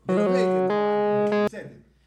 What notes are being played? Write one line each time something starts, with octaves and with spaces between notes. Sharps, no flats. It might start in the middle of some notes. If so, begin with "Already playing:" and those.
F#3
G#3
F#3
G#3
G#3